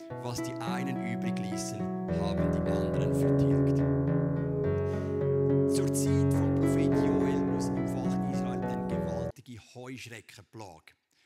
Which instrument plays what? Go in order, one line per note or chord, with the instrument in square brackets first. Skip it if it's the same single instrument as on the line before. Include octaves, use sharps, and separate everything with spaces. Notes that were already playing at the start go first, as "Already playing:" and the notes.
Already playing: [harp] E4
B2
E4
F#3
E4
F#3
E4
F#3
E2
E1
E1
C#3
E1
E1
E1
E1
G#3
F#2
G#3
C#3
C#3
C#3
F#2
F#1
E4
B1
B1
B2
E4
F#3
F#3
B2
E2